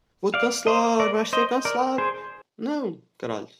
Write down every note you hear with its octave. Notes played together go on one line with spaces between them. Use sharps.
D5 F5
C5 D#5
A#4 D5
C5 D#5
A#4 D5
G#4 C5